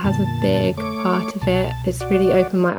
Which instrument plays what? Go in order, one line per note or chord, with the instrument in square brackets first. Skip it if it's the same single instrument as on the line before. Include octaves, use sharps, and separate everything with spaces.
[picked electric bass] F2 D3 B3 [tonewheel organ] A#2 A5
[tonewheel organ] A3 C#5 D6
[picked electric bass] C2 B2 [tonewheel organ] A5
[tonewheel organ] F#4 D5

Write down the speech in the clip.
has a big part of it. It's really opened my